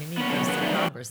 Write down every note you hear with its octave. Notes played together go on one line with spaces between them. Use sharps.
B3 C#4
B2 F#3 C#4 A4
A#2 E3 G#4 B4 F#5
A#3 D#4 B4 C5 D5 E5
G3 A3 F#4 G5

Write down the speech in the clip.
to me, go see Congress.